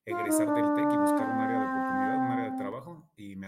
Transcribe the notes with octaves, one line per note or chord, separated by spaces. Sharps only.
F4
D#4
D4
C4